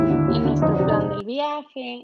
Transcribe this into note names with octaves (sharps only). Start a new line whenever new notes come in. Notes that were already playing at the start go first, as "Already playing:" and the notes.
Already playing: D#2 G#2 E4
D3
D#2
D3
F2 D#4
C3 D4
D#4